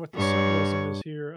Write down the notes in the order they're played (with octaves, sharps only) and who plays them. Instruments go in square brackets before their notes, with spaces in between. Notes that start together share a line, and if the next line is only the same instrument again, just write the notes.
[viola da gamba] G2 C#5